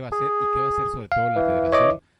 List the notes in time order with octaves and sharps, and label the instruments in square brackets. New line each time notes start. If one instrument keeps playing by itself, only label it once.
[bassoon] G#4
[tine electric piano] F5
[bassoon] E3
[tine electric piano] C#5 D#5 D6